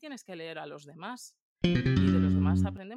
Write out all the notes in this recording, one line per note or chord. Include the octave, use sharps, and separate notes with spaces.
F3
B2
C3
F#2
F#2